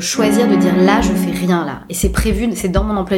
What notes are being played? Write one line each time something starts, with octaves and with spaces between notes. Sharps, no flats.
F#3 G#3 C#4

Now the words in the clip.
choisir de dire là je fais rien là et c'est prévu, c'est dans mon emploi